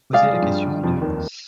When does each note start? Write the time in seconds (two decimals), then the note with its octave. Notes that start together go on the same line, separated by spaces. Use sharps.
0.13 G#3 G#4 D5 F5
0.23 G3
0.33 F3
0.42 G2 G3
0.83 F2 F3
1.01 D#2 D#3